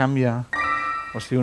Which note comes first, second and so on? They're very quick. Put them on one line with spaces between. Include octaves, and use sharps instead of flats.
A#6 D6 B6 D7 E6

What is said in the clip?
canvia. O sigui,